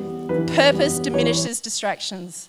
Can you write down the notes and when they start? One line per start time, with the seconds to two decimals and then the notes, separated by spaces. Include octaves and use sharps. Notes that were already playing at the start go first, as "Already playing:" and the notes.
Already playing: E3 G3 B3
0.29 E3 B4
0.71 G3 B3
1.13 E3 C#5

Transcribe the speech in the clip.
Purpose diminishes distractions.